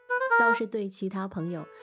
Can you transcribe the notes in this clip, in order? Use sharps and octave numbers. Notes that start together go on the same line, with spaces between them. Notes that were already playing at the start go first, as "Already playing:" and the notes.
B4
C5
A#4